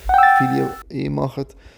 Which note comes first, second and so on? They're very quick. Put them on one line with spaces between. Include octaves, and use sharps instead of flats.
F#5 G5 E6 A6